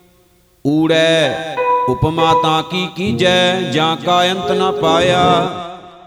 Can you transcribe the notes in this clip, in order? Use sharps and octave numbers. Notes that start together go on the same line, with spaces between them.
G5
B4
B4
C3 A#3 F4
G#4
C#4 F4 A4 C#5
C3 E3 F3 A3
C#4 D4 A#4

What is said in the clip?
ਊੜੈ, ਉਪਮਾ ਤਾਂ ਕੀ ਕੀਜੈ, ਜਾਂ ਕਾ ਅੰਤ ਨਾ ਪਾਇਆ।